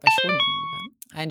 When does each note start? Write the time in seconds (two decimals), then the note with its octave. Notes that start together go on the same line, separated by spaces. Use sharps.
0.07 A5
0.18 C5
0.29 D5
0.40 C#6